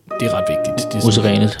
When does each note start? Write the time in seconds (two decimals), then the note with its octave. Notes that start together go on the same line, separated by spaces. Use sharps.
0.10 G3 F#4 D#5
0.48 A#2 D4
0.90 E3 B3 G4